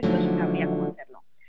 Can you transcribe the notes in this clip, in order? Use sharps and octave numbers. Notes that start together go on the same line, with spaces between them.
D3 F3 F#3 A3 D#4 E4